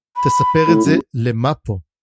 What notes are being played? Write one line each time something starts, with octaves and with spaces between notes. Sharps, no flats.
B5
A2
F#2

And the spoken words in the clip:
תספר את זה למאפו,